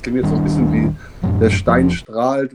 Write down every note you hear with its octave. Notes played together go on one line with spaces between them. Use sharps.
D#1 D#3 G3 D4
F#2 A2 F#3
F1 F3